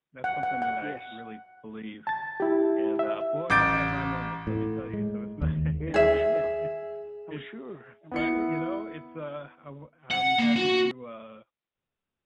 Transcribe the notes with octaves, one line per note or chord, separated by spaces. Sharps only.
F#5
F#5
F#5
A5 A6
E4 G4
E5
A1 D6 G6 A6 D7
A2
G#3
D#2
G#4 E5
B3 E4 C#7
F#5
A#3
F#4